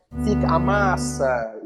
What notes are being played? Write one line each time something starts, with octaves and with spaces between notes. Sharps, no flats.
D2 B3